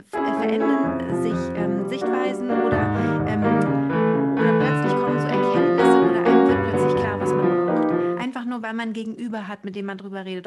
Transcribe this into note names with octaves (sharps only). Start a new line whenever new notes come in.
C#4 E4 G#4
A3
C#4 E4 G#4
F2
C3 F3
F2
C3 F3
G3
A#3 D4 F#4
G3
A#3 D4 F#4
G#2
D#3 G3 A#3
G#2
D#3 G3 A#3
C#3
E3 A3
C#3
E3 A3
D3
G3 B3
D3
G3 B3
F3
A#3 C#4 F#4 A#4
F3
A#3 C#4 F#4 A#4
G2
D3 F#3 B3
G2
D3 F#3 B3
F3
A#3 D#4 G4 B4
F3